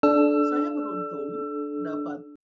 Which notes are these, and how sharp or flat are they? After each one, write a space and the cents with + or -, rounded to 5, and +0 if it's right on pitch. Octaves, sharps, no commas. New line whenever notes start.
D4 +0 A4 -25 E6 +25